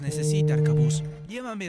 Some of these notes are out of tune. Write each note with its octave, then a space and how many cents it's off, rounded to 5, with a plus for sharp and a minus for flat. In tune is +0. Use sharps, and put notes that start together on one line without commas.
D#3 -45